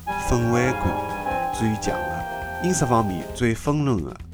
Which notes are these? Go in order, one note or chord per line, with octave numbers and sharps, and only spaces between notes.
G3 G#5
G#2
G5
C#4
G#2 F5
G3 G#5
G#2 G#5
G3 G#5
G2 G#5
C4 G#5
G2
G3
G2
F3 G5
C3
A#3
C3
F3
C3
F3
C3
G#3
C3